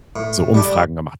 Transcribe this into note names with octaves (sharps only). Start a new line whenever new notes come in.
A2
G3 D4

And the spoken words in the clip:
so Umfragen gemacht.